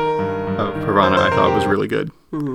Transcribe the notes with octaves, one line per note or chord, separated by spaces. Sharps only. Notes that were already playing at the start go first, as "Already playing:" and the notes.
Already playing: D#3 A#4
G2
G2
D#3
F2 C5
C5
C3 A#4
G4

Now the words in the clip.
of Parvana I thought was really good.